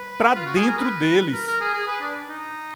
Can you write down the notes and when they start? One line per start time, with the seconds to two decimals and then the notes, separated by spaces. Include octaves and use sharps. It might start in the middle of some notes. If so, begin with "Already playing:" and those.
Already playing: B4
0.36 F4
0.46 F#4
0.56 G#4
0.68 A#4
0.78 B4
1.33 A#4
1.47 A#4
1.61 G#4
1.73 G#4
1.87 B4
2.01 D4
2.29 D#4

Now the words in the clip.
para dentro deles.